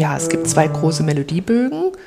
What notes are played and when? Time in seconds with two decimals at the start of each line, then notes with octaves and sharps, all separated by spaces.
0.17 E3
0.48 D3